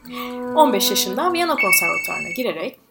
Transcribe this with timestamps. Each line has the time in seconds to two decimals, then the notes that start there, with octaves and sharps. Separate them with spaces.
0.02 B3
1.58 C#7 E7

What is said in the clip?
15 yaşında Viyana Konservatuarına girerek